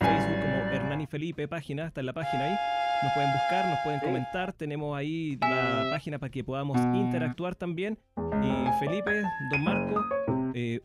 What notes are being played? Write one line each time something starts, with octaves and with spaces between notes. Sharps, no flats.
A1 F#3 G3 D5 G#5
F5 G#5
C3 E5 G#5
B2
E2
C#2
F1
G#5
D5
G#6
A5
D#7
F#1
D#6
C#5
C3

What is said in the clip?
Facebook como Hernán y Felipe, página, está en la página ahí, nos pueden buscar, nos pueden comentar. Tenemos ahí la página para que podamos interactuar también. Y Felipe, don Marco, eh,